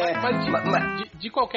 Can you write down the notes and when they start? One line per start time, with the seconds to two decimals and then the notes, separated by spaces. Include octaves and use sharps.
0.15 A2 E4
0.31 E3 G#3 C4 F4
0.47 A2 F#4
0.63 E3 G#3 C4
0.80 G3 G4